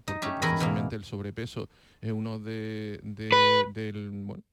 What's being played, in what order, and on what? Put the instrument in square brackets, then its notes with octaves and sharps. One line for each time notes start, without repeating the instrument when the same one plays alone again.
[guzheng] D#4
A3 C#4 G4
E2 E4 G#4 A#4 D#5 B5
B2 E3 A#3
[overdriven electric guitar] B4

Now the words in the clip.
porque precisamente el sobrepeso es uno de, del,